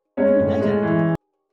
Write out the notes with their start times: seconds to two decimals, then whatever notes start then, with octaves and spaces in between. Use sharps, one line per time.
0.17 G#3 C#4 C#5
0.39 A2
0.61 G#3
0.82 E3